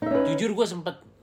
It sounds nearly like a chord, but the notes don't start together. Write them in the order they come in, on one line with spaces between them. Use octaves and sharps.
D#4 E5 C#4 B4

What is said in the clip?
jujur gua sempet